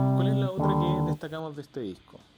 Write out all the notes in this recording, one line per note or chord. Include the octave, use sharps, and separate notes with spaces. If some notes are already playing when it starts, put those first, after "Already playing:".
Already playing: C2 C3 G3
D#2 D3 G3